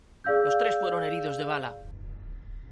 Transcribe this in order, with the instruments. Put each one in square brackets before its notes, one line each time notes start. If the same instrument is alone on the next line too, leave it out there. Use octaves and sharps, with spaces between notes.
[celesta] G#4 D5 F5 E6 G6